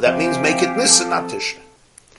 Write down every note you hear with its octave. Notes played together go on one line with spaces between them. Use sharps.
C3 F3 C4 G4 F5 G#5
A4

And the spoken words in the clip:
That means make it Nisan, not Tishrei.